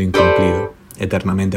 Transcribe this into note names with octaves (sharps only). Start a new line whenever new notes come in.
G4 A4 B4 C5 D5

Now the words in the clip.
incumplido, eternamente